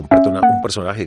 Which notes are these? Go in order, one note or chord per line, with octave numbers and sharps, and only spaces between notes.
C#4 E5
A#3 F#5